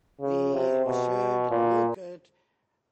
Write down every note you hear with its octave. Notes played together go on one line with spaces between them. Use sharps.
C#3
C3
B2
A#2